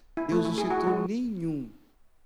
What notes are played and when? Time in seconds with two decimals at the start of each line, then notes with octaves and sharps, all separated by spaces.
0.17 E4
0.32 A3
0.45 E4
0.58 G#4
0.70 F#4
0.87 G#3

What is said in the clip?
Deus não citou nenhum.